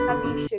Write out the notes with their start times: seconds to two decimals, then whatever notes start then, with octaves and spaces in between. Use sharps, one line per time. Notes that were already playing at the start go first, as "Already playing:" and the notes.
Already playing: B3 D4 B4
0.08 D3
0.24 D3